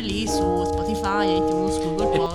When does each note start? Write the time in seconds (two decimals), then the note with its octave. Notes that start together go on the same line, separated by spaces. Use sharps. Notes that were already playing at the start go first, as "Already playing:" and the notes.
Already playing: A#3 D#4 G#4
0.27 D4 F4 A#4 D#5 G#5
1.12 D#4 A#4 D#5 G#5
1.98 G4 C5 F5 G#5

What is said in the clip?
lì su Spotify, iTunes, Google E Podcast.